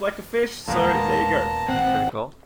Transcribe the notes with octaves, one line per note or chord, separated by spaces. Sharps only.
A1 D#2 A#2 G#3 A#3 B3 A5 A#5
G#1 C4 F#5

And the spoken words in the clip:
like a fish. So there you go. Very cool.